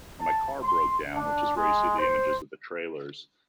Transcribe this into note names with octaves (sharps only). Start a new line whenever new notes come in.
A5
C6
D4
G#3
C5